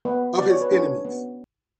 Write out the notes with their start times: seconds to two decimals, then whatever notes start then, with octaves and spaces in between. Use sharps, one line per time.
0.05 B3 B4
0.38 F#4 D5
0.50 C#5
0.61 B4
0.71 C#4 D4 C#5
1.05 B3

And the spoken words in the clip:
of his enemies